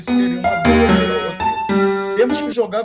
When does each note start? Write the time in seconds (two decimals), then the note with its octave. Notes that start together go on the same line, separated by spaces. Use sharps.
0.08 B3
0.44 F5
0.65 D#2
0.89 F#3
1.40 A5
1.69 G3
2.30 D4